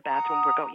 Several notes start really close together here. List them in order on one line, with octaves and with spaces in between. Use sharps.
A#5 F#5 D#6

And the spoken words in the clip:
bathroom, we're going,